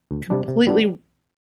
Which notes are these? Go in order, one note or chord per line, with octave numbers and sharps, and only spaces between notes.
D2
C3 G3 D4
C3
G3 B3 D4